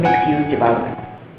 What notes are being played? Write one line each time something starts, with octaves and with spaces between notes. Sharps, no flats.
F#5 G#5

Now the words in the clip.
mixed-use development.